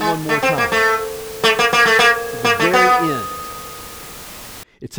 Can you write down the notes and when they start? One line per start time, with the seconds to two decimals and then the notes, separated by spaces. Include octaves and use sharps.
0.01 G#3
0.29 A3
0.43 C4
0.58 A#3
0.72 A3
1.44 A3
1.59 A#3
1.73 A#3
1.86 A3
1.99 A#3
2.44 A#3
2.60 A3
2.73 B3